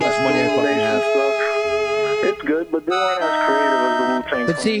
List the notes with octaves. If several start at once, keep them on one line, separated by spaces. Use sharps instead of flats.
G#4 E5
F#5 D#6 E6
D#4 E5 G6
D5